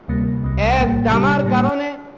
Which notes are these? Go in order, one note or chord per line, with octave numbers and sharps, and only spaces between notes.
D2 C3 G3 A#3
C2 C3 G3
A#1 A2 G3 A#3
C3 G3 D4 G4
A2 G3 A#3